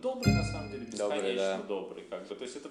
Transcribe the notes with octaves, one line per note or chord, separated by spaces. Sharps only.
A#1 G#2 C#3 F5 C7 D#7